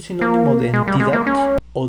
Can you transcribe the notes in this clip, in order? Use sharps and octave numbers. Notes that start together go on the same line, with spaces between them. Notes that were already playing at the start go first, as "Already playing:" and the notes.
A#3
G#3
G3
G#3
A#3
C#4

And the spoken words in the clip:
sinónimo de entidad o